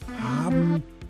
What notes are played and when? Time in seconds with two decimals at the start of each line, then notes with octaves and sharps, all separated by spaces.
0.08 B3
0.18 A3
0.29 B3
0.50 C4
0.61 D4